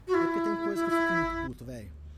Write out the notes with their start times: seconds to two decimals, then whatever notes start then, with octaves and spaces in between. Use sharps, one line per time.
0.08 F#4
0.14 E4
0.74 E4
0.89 E4